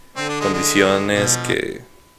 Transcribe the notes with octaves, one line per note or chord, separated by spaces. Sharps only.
D3 C4
D4
G#3
G#3
B2 F3